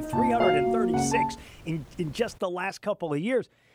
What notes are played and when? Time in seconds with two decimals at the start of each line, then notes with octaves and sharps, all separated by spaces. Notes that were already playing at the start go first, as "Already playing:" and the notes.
Already playing: D#4
0.12 A#2 A5
0.40 F#3 F5
0.66 A#3
0.93 C#2 F#5
1.11 A5